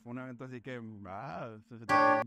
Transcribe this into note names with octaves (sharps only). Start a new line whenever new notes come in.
D4 G4 C#5